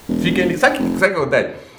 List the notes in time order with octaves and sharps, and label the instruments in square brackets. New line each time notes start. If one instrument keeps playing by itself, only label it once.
[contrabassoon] E1
F1